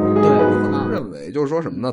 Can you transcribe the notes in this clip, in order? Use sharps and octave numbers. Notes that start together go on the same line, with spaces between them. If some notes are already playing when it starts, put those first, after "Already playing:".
Already playing: G#2 F#3 D#4
G#4
G#2 F#3 B3 D#4 B4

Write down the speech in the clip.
对，不这么啊认为，就是说什么呢？